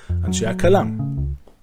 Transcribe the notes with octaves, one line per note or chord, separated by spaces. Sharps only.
F2
F#3
F#3
A2
A3
C#3
C#2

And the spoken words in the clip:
אנשי הכלם.